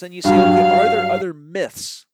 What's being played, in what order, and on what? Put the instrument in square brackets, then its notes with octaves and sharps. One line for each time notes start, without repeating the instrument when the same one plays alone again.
[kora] G2 F#3 [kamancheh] F5